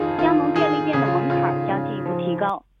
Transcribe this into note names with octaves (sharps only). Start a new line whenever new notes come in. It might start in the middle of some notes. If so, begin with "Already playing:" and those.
Already playing: F2 D#3 F4 G#4
D#3 F4
D#3 G#4
C#3 G#4
F4
C#3 F4
C#3
F3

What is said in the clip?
加盟便利店的门槛将进一步提高，